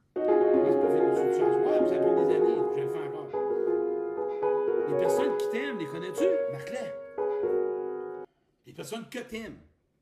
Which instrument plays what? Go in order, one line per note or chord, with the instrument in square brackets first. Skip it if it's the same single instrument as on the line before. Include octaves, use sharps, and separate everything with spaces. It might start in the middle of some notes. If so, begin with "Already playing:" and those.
[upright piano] D#4 F#4
F4 G#4
D#4 F#4
C#4 F4
F4 G#4
F#4 A#4
F4 G#4
F#4 A#4
F4 G#4
D#4 F#4
C#4 F4
D#4 F#4
F4 G#4
G#4 B4
F#4 A#4
F4 G#4
F4 G#4
G#4 B4
F#4 A#4
F4 G#4
G#4 B4
G#4 B4
F#4 A#4
F#4 A#4
A#4 C#5
G#4 B4
G#4 B4
A#4 C#5
G#4 B4
F#4 A#4